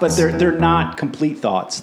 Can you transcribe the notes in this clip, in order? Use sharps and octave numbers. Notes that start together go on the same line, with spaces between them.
E2
E3
E2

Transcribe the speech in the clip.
but they're they're not complete thoughts.